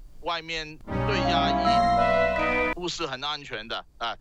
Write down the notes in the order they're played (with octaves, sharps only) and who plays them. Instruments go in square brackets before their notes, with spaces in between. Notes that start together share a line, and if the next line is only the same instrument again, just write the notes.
[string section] B1 [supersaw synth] G3 C#4 [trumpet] D#4
[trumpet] E4 [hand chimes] F5
[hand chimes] A#3 F5 E6 [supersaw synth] C6 A#6 C7
[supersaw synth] B4 [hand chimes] D5 [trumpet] E5
[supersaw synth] B3 D#4 B4 [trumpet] D#5 [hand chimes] B6 D7